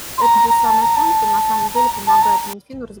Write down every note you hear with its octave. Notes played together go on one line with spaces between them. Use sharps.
C6
A#5
A#5
A5
A#5
A5
A#5
A5
A#5